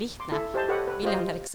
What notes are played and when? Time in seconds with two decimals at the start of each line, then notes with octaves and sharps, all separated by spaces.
0.20 C6 D6
0.32 E4 A4
0.54 G4 C5 D#5 A5
0.69 G4 A4 B4 C#5 D#5 F#5
0.88 B4
1.03 F4 G4 C5 D#5 F5